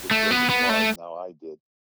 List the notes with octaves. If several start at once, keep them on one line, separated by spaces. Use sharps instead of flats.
A3
B3
B3
A3